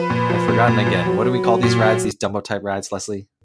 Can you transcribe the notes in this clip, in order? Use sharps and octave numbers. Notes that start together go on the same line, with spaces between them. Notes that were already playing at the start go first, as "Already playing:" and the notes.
Already playing: F3 B4
A#2
F3
A#2
A#2
F3
F#3
F#3
F#3
A#2
F#3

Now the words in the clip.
I've forgotten again, what do we call these rides, these Dumbo type rides, Leslie?